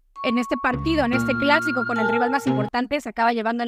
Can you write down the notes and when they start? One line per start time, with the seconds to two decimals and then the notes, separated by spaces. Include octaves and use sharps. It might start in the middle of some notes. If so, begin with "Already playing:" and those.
0.16 C#6
0.73 C#2
1.13 A#2 F6
1.96 A#4 G#5 A5
2.47 C3 G#5